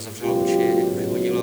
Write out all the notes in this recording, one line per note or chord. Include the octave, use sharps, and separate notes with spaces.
C#2 B2 F#3 F4 G4